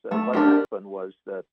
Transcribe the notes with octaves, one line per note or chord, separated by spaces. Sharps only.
A3
D4 G4 A#4